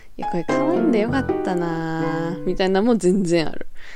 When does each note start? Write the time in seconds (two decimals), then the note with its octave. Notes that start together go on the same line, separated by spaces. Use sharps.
0.22 G#5
0.48 D3 C4 D#4 E4 G4 C5
0.76 F#3 A3 A#3 F4
1.08 F1 F#6
1.28 D#4 F#4 G4
1.99 D3 B4 C6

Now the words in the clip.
いや、これ買わんでよかったなみたいなのも全然ある。